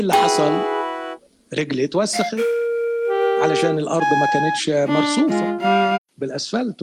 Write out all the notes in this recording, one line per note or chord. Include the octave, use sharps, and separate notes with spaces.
E4 F#4 G#4 B4 G5
F5
A#4
G4
G#5
D4
G#3 F4
G3 F5